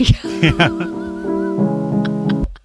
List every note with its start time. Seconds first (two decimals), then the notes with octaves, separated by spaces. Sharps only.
0.24 G3 A#3 E4
0.58 G3 A#3 E4
0.91 G3 A#3 E4
1.24 G3 A#3 E4
1.58 C#3 E3 G#3 C#4
1.91 C#3 E3 G#3 C#4
2.24 C#3 E3 G#3 C#4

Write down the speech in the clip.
Yeah,